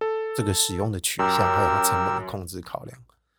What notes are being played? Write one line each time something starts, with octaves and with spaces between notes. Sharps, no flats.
A4
F#2 G4 A#4 E6